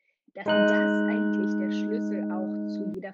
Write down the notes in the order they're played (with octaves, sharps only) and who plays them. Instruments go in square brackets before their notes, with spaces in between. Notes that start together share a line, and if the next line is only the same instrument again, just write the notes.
[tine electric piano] G#3 D#4 F#6